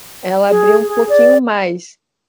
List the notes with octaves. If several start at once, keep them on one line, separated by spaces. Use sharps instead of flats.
G#4
G#4
D5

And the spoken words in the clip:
ela abriu um pouquinho mais